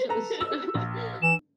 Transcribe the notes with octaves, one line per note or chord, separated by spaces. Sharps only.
A4 B4 A#5
E6
A#1
E3 E7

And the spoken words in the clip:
çalışıyor.